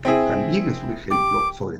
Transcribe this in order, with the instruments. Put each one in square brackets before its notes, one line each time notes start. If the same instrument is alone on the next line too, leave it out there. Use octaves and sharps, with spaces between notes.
[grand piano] C4 E4 G#4
[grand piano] G4 [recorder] D6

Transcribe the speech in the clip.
que también es un ejemplo, sobre